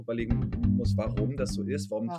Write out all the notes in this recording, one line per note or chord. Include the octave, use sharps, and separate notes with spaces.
D3
C3
G#2
F2
G2
G2
A#2
C3
G2
G2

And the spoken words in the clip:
überlegen muss, warum das so ist, warum, warum?